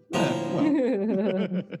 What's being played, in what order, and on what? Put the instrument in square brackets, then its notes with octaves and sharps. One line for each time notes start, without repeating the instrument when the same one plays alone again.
[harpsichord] D2 A2 F3 A#3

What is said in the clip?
É, ué.